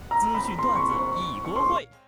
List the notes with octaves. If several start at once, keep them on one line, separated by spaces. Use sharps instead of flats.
A#5
B5
C6
C#6
C#6
C#6
C6